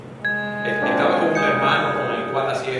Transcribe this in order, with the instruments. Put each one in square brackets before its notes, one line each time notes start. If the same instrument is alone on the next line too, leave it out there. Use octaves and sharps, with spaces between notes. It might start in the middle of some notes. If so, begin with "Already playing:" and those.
[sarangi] G#3 [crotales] G#6
[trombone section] A#2 C4 D4
[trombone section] G2 A#2 C#3 [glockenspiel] D#6 G6 C#7